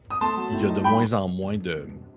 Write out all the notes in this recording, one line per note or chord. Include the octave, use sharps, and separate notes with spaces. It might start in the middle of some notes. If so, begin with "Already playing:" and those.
D#6
A3 A5 C6
F#3
A2
D#4
G3 G5 B5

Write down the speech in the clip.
il y a de moins en moins de,